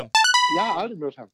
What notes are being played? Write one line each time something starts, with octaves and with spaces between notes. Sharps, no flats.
A5
F#6
B5